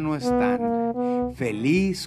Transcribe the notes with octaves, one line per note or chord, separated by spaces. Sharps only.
B3
A#3
B3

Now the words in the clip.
no están. Feliz